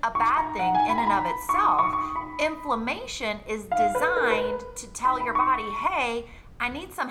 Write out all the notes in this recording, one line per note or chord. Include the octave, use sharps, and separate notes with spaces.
C#6
A#5
F#5
G#5
B5
A#5
B5
C#6
D#6
C#6
C#6
B5
F5
B4
A#4
B4
B5
B5
C#6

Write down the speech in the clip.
a bad thing in and of itself. Inflammation is designed to tell your body, hey, I need some